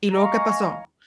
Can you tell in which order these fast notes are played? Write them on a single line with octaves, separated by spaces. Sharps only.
A#5 D#5 F5 C#6 G#5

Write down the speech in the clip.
¿Y luego qué pasó?